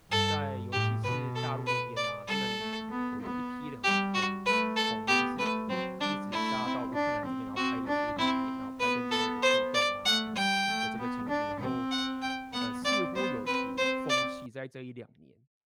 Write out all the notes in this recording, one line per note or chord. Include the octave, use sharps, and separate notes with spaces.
G2 A4
A2 G4
B2 B4
A4
B4
D5
G3 A4
A3
B3
B3
G3 G4
F#4
A3 B4
A4
B3 G4
A3 B4
F#3 C4
G3 D4
A3 E4
C4
D4
C4
C4 F#4
D4
C4 E4
B3 B4
A4
C5
D5
A3 F#5
G3 G5
A3
B3
D4
C4
F#5
G5
B3 F#5
C4 D5
B3 C5
C4 B4
C4 C5
D5